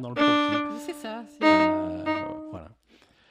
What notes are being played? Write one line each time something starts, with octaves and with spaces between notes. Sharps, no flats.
D4
D#4
D#4